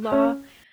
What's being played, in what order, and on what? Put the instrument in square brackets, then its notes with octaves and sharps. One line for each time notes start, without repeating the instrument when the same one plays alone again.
[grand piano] C#4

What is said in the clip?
law.